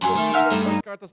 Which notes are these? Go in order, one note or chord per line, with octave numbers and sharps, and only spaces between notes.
F#2 F#3 G#5 C6
D#3 A3
D#4 E5 F#5 F6
G2 A3
D#4 D5